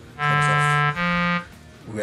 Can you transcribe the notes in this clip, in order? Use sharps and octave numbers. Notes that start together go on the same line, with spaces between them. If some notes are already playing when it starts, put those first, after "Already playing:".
D3
F3